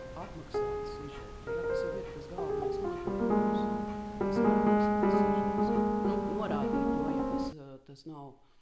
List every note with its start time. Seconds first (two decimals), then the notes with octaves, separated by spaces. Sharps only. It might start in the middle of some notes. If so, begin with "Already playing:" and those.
Already playing: C5
0.54 G#4
1.47 A#4
1.64 A#4
1.70 C5
1.92 A#4
2.38 G4
2.49 G#4
2.62 G4
2.84 F4
3.07 G3
3.20 A#3
3.30 G#3
4.21 G3
4.36 A#3
4.44 G#3
4.66 G#3
5.03 G3
5.13 G#3
5.58 G#3
5.67 A#3
5.75 G#3
6.04 G3
6.50 G#3
6.61 A#3
6.73 C#4
6.85 A#3
6.96 A#3
7.08 C4
7.19 C4
7.31 C#4